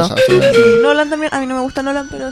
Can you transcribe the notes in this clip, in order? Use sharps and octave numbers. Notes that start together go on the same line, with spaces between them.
C5
F#4
C#5
A#4